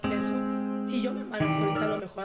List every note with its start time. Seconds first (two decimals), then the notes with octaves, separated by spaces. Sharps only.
0.04 G#3 C4
1.40 D#3 E3 G4 D5
1.75 A#4 D5 E6 F6